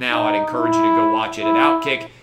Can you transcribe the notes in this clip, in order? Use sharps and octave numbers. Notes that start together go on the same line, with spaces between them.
D#4
E4
E4